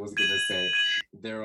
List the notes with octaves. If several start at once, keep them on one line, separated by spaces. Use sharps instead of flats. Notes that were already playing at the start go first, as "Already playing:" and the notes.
G#6 D#7 F#7
G#6 D#7 F#7